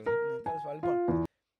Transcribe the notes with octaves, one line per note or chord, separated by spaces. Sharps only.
A#4
G#5
F4
E2